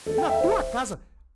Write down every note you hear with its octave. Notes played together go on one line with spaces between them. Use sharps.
A4
G5
E5
C5